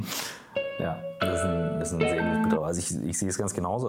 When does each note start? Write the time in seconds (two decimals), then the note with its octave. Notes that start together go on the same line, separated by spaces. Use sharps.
0.56 C#5
1.22 A4 D5 E5 E6 F#6
2.01 A4 D#5 F#5
2.18 A3 A5 G6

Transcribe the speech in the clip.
Ja, das ist ein, das ist ein sehr gutes Bild. Also ich, ich sehe es ganz genauso.